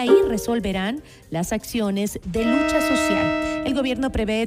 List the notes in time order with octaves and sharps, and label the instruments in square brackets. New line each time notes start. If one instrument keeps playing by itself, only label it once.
[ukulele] G4 A#4 C#5
[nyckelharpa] D#4 E5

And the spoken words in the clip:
ahí resolverán las acciones de lucha social. El gobierno prevé